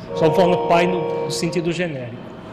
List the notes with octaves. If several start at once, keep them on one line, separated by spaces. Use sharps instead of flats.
D#3 F3 A#4 C#5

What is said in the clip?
Só falando pai no, no sentido genérico.